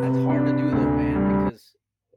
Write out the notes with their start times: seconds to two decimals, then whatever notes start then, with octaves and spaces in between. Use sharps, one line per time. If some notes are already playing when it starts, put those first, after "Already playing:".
Already playing: C3 B4
0.29 D4
0.72 D2
1.16 G3